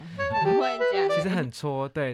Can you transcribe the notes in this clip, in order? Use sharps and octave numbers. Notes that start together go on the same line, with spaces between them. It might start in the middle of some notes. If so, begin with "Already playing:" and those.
C#5
A5
G4
E5
B4
G4
D5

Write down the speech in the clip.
很会讲，其实很戳对。